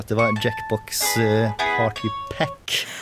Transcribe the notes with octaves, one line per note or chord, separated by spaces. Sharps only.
C#6
A5
D4 G#4 A#4 B4
B3 E4 G#4 B4
C#5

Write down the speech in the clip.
etter, var Jackbox eh, Party Pack.